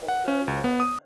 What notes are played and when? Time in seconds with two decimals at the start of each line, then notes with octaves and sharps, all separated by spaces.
0.08 F#5
0.28 C#4
0.48 C#2
0.64 B3
0.80 D#6